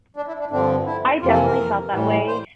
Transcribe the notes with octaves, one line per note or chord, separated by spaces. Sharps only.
D4
E4
D4
G2 D3 F3 C4 D4
E4
F2 C3 E3 A#3 F4
A4
A#4
A2 E3 G3
C5